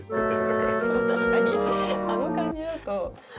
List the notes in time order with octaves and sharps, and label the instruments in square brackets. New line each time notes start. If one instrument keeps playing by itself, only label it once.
[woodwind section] B2 F#3 A3 A4
A4
B2 F#3 A#3 A#4
A#4
D#3 G3 A#3 G#4
G4
F#4
F4
A2 F3 A#3 D#4